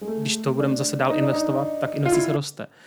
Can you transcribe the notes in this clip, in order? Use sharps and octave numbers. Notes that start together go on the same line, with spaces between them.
G#3
A3
D4
D#4
D4
D#4
F4
E4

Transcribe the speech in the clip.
když to budeme zase dál investovat, tak investice roste.